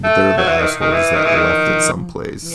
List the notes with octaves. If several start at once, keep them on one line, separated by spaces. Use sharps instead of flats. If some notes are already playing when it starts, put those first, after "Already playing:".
A3
F#3
E3
D#3
D#3
E3
D#3
E3
D#3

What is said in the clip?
But they're the assholes that left it someplace.